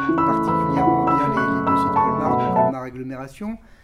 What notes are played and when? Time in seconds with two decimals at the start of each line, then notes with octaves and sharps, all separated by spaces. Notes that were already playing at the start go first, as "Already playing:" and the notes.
Already playing: C#3 C#6 F#6
0.08 E3
0.18 B5 E6
0.28 A3
0.48 E2 B5 E6
0.68 C#3
0.77 F#5 B5
0.87 E3
1.07 C#3 B5 E6
1.26 A3
1.37 C#6 F#6
1.47 F#2
1.66 F#2 B5 E6
1.87 C#3
1.96 A5 C#6
2.06 A3
2.26 B2 F#5 B5
2.46 F#3
2.56 E5 A5